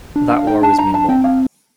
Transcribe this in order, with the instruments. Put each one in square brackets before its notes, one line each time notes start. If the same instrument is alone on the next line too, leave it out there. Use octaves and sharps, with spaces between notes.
[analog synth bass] D4
[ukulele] F5
[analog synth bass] D#4 [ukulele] G5
[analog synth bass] D4 [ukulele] A5
[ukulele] A#5
A5
[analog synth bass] C4 [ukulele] G5
[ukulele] F5